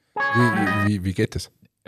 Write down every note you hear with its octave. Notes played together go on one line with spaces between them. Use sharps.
G#4 C#5
E4
F#3 A3 G4
D#5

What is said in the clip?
Wie, wie, wie geht das?